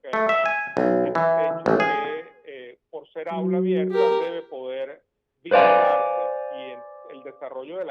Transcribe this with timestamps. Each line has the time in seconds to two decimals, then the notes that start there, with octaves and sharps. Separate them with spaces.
0.13 A3
0.29 E5
0.46 G#5
0.77 B1
1.15 E3
1.66 A1
1.80 G#4
3.31 F#3
3.91 G4 A#4
5.51 B4 C5 D5 F5 G#5